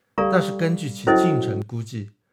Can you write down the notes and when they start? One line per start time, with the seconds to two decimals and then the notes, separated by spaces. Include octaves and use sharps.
0.18 G3 A4 D5 F5 A#5 C#6
1.07 F#3 C#4 E4 A4 C5 D#5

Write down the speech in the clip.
但是根据其进程估计，